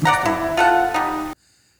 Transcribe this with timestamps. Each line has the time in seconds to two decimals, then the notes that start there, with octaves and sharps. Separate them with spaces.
0.05 D5 F#5 A#5
0.25 E4
0.57 F4 A4 F#5
0.94 G3 D#4